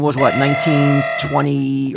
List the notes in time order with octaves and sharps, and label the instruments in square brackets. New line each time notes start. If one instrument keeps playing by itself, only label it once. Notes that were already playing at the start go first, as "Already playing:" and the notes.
[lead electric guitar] E5 F5